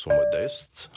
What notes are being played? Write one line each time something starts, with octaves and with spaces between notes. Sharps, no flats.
D5